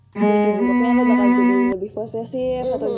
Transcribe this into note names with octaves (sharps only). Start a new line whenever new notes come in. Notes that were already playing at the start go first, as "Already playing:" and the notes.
G#3
B3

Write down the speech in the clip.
sisi buruknya lo bakal jadi lebih posesif atau Mhm.